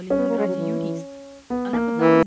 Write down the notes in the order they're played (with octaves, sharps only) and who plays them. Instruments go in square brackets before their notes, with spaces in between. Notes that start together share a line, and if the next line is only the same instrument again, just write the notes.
[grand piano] C#4
[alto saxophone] B3
A#3
G#3
F#3
E3
[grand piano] B3
A#3
[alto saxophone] E3